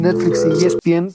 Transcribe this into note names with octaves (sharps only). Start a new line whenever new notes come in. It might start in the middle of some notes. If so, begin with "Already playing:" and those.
Already playing: B2 G#3
F4 A4
G#4 B4
F4 A4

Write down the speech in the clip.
Netflix y ESPN,